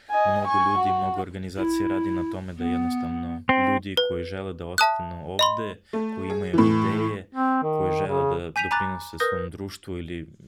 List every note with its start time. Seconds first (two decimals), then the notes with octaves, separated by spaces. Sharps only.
0.10 D#5 G#5
0.45 G#5 C#6
0.78 F#4
1.57 E4
2.57 B3
3.49 C4
3.97 B4
4.78 E5 A5 D#6 F#6
5.39 D#5 B5 C6
5.93 A3
6.30 G#4
6.53 A2 E3
7.35 C4
7.63 D#3
8.06 C#3
8.56 G#5 G6 B6 D#7 F7
8.71 G#5 A#5 B5 D6 F#6 A6
9.20 A#4 B4 D#6 G6 A#6